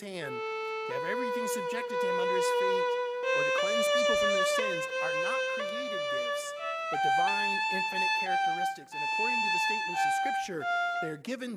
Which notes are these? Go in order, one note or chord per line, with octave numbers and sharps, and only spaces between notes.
A4
B4
B4
C5
D5
C5
C5
D5
E5
G5
A5
A5
G5
A5
G5
F5